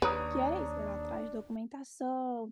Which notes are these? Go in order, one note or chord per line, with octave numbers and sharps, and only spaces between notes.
D#2 D4 B4 C#5 A#5 D#6